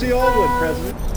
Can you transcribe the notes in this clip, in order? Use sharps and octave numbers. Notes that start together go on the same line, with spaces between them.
B3 B4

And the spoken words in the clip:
the old one, President?